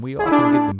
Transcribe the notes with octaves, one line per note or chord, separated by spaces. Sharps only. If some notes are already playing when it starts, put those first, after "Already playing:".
G#4
E4
D4